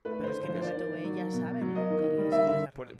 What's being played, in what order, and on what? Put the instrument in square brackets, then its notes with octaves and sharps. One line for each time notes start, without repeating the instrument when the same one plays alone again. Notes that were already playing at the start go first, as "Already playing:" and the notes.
[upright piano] A3 B4
D3 C5
D3
F3 C5
A#3 D5
D#3
D#3
F#3
A#3
B2
B2
F#3
A#3 D#5
D#3
D#3
G3
A#3 E5
D3